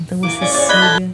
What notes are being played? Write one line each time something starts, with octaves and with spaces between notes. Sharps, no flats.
E3 A#3 G#5 D6
C#4 D5
C5 D5
D#5 B5 F#6 G#6 G7
A4 A5